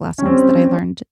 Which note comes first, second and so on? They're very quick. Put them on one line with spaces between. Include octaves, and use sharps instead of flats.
C#4 G3 C4